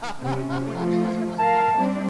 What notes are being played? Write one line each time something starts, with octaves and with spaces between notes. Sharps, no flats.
C3 C#4
F3 A3 F4
A#4 F5 A5
G3 C4 D4